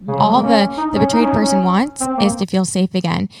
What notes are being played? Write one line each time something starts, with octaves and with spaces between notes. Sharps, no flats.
C#3
F#3
G#3
A#3
C#4
D#4
C#4
D#4
C#4
D#4
C#4
C4
A#3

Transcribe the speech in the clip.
all the the betrayed person wants is to feel safe again.